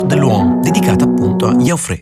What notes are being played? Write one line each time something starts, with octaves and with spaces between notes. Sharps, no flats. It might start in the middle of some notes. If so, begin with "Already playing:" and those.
Already playing: F#3 D#5
F#3 E5
G#5
B2 A5
F#3 G#5
B2
F#3
B2